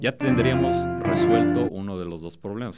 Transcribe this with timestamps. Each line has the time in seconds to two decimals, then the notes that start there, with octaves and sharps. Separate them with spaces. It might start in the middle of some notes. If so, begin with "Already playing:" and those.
0.21 D4
0.27 E2 C3 F3 C4
0.40 E4
0.53 F4
1.05 G2 D3 F3 E4
1.17 F4
1.31 D4